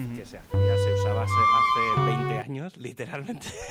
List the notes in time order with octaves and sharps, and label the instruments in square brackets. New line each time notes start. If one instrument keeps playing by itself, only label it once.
[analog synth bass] G2 [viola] B4
[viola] C6 D6
[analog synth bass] C#3 [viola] F#4